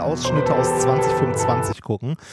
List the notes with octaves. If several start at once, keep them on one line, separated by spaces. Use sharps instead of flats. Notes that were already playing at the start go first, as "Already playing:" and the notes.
Already playing: E2
E1
E1 C5
E1 B4
A4
E1 G4
A4
D3 G4
E2
B4
E1 A4
G1 B4
E3 A4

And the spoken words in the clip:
Ausschnitte aus 2025 gucken.